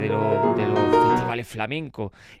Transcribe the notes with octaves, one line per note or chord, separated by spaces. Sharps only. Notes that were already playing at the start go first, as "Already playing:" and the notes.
Already playing: C#3 F#3
A#4
E4
A#4
A#2 F#3 G#4
F#4
D#4
A#4
B2 F#3